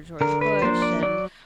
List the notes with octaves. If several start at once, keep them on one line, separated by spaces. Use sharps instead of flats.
D3 A#4
B4
F3 A#3 D4 C5
D5
F#3 D5